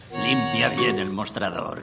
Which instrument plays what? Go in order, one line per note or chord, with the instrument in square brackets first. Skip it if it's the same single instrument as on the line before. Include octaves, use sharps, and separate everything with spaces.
[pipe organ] A#2 D#3 B3 [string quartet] C#5 F#5 A#5
[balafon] F#4 C#6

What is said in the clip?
limpia bien el mostrador.